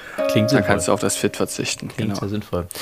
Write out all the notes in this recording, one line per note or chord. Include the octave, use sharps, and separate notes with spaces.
C#4 D#5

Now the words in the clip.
Klingt Dann sinnvoll. kannst du auf das Fit verzichten. Klingt Genau. sehr sinnvoll.